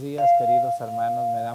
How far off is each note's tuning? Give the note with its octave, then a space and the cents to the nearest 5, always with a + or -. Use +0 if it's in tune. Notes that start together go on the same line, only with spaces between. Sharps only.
F5 -15
F5 +0